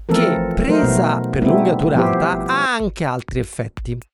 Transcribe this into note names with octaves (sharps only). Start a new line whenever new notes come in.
E3 F3 A3 C4 A4 A#4
F#3 A3 D#4 A#4 C5
B2 A3 B3
G3 A3 B3 C4 D#4 E4
F3 B3 E4 G4 C5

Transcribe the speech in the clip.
che presa per lunga durata ha anche altri effetti.